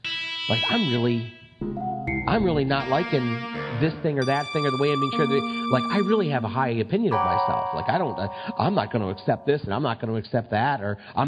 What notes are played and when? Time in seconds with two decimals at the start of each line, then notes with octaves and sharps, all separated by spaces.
0.05 E4
1.61 C3 G#3 F4
1.77 F5 F#5
2.07 C#2 C3 E4 C7 C#7
2.22 B1
2.40 E1 A#3
2.80 A#3
3.54 D2
4.22 D6
5.13 A#3
7.11 C#5 F#5 G5 A#5 B5 D6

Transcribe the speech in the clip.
like I'm really, I'm really not liking this thing or that thing or the way I'm being treated. Like I really have a high opinion of myself. Like I don't, I'm not going to accept this and I'm not going to accept that or I'm